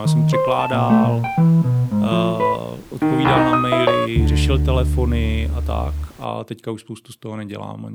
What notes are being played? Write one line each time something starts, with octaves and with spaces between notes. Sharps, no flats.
D#3
C5
A5
A#2
A3
A#2
G5
E3
B2
G#2
F3
B4
D#3
C2
D#4
D#6
E4
C#5
D2 D3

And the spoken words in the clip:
Já jsem překládal, odpovídal na maily, řešil telefony a tak. A teďka už spoustu z toho nedělám.